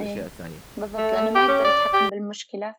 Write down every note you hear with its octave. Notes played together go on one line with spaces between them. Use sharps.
A3
A3
G4
C#4
D5
G4